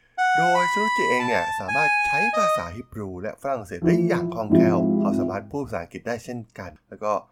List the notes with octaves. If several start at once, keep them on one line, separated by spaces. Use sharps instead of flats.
F#5
B5
A5
G#5
D#5
E3 F3
G#2 C3 F3 E4 F4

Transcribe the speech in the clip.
โดย Srouji เองเนี่ยสามารถใช้ภาษาฮิบรู และฝรั่งเศสได้อย่างคล่องแคล่ว เขาสามารถพูดภาษาอังกฤษได้เช่นกัน แล้วก็